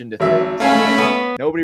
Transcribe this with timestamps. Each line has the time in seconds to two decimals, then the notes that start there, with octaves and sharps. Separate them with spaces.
0.20 G#1 F#3 E5
0.60 A3 C#4 C#5 F5 G#5 B5
0.98 B3